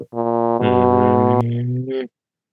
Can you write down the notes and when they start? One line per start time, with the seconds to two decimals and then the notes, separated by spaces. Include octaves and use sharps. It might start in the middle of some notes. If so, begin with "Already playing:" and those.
0.14 A#2
0.60 B2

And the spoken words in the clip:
っう。うーん。